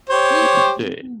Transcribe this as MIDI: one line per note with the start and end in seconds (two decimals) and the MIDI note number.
0.09 0.74 67
0.09 0.74 72
0.09 0.74 73